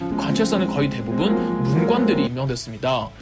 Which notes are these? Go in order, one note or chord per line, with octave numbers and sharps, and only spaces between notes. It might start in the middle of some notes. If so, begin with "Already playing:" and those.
Already playing: C#3 F3
F3 G#3
G#3 C4
G#3 C4
F#3 A#3
F3 G#3
F#3 A#3
G#3 C4